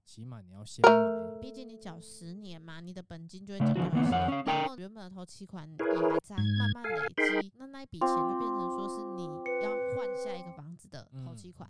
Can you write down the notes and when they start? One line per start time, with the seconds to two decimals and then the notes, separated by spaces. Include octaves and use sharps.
0.84 A3 A#4
3.60 C#3 A3
3.76 D3 E3 F3 F#4
3.92 D#3 E3 A#3 B3
4.09 F2 C#5 F#5
4.28 C#4 F5
4.47 D4 A#4 G5 A#5
5.79 E4 G#4 A#4 B4 C#5
6.38 G#2 G#6
6.84 A4 F5 G#5
7.18 D#4 G#4 A#4 G5 B5 C6
8.01 C4 F4 C6 D6
9.46 B4 C#7